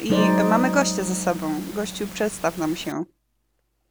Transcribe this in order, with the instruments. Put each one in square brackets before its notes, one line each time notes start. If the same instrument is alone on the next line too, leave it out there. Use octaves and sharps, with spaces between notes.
[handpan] F#3 G#3 D#4 C5 D5